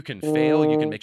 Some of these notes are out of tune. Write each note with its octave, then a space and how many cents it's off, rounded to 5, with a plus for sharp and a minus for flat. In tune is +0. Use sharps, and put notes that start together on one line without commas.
D#3 -25